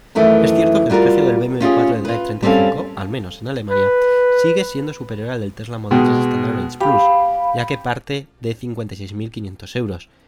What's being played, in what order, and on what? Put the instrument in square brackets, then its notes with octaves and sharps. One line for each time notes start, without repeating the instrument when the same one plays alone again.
[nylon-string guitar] F#2 D#3 E3 A3
G3 F4 F#4 A#4 D5
C#4 F4 G4 G#4
F4 B4
G3 C4 C#4 A4 F5
[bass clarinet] B4
[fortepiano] B2 G#3 G5
[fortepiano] G4 [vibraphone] F5 B5